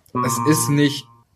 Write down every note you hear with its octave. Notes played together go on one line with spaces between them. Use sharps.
B2
A#2
A#2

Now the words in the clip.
es ist nicht,